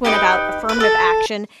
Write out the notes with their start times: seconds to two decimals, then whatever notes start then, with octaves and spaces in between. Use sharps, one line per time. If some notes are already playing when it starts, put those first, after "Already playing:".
0.05 D#4 G4 B4
0.69 B4
0.80 A4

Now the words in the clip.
one about affirmative action.